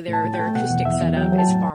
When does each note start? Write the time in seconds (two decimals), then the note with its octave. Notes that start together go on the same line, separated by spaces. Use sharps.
0.08 A2
0.13 A5
0.24 A2
0.34 G5
0.39 A3
0.55 B2 F#5
0.70 E2
0.85 E2 E5
1.02 E2
1.17 F#3 G5
1.32 F#3
1.38 A5
1.48 A2